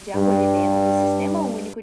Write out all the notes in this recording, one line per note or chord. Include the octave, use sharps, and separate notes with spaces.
G2